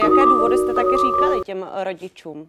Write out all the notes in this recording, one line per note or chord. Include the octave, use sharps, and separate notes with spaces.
D#4 F#4 A#4 D5 D#6
D6
D#4 F#4 A#4 D5
F#4 A#4 C#5 D#6
D6
F#4 A#4 C#5 D6